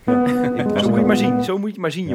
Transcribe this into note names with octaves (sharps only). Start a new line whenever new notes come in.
B3
B3
B3
G#3
A#2
B3
B3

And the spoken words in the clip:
Ja. Ik, Zo moet je het maar zien. Zo moet je het maar zien, Ja.